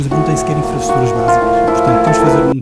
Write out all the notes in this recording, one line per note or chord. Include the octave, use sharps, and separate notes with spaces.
A2 F#4
A2
A#3
A#3 F#4
F3
F4
A2
F3 E4
E4
A2
A4
A2 A#4
B4